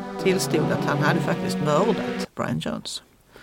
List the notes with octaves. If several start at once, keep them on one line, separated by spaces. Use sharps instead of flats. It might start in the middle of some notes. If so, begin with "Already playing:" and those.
Already playing: G3 B3
C#3 E3
D3 F#3
F#3 A#3
G3 B3